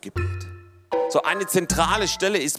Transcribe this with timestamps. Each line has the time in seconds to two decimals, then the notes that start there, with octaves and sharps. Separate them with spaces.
0.16 F#2 F4 E6 A6 D#7
0.92 E4 B4 C#5 G5 A#5
1.27 D5 C6 D#6 F6 G#6
1.70 A#1 A#2 F#3 G6 E7
1.95 E5 A5 E6 B6